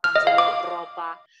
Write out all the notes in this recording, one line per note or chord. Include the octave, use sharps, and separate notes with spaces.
F6
D#5
F5
D6